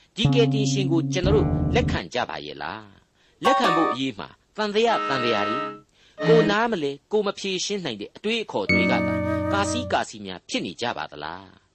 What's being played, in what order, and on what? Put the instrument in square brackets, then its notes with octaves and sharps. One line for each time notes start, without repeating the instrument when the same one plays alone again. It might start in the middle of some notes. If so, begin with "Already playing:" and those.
[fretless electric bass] C#3 C4
F1 D#2 D3
[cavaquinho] C#5 G5 A#5
D#4 F#4 D5 D#5
[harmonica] G#3 D#4 E6
[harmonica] D3 A3 D#5 [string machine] E3 D#4
[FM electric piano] F#2 A#2 [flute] D#4 [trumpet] D5 [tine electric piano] C#7